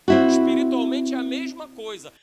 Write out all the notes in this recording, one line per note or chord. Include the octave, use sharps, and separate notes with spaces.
C4 E4 F#4